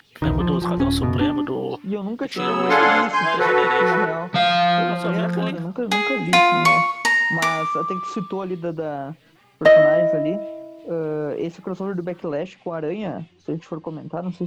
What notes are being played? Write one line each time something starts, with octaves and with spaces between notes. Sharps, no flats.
B1 E2 D#3
F3
F3
D#1 C#4
F#1 B2
D4
F#3 B3 E6
D4 A4 F5 F#5 G#5 C6
G#5 C6 G6
F#4 A4 B4
F3 F5
G#4
F4
C#6
A#5
D6
E4 D#5